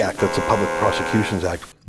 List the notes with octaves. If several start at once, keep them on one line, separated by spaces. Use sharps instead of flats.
E2 C5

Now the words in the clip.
Act, that's the Public Prosecutions Act,